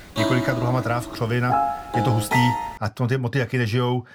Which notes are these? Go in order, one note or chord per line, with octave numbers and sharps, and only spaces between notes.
C#4 D#4 E4
F5 G#5 E6
G#2 G#5
D#5 F5 A5 A#5 B6